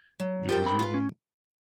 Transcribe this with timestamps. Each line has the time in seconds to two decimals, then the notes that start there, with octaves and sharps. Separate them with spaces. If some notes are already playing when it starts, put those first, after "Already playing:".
0.20 F#3
0.49 F3 G3 G4 A#4 G5
0.62 G2 C3 B5
0.79 F4 B4
0.94 C#4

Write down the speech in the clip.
wir versuchen